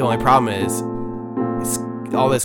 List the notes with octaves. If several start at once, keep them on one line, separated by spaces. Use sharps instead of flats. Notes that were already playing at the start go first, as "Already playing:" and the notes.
Already playing: A#2 A3 C4 G5
A5
A5
A#2 A3 C4
A#2 A3 C4
A#2 A3 C4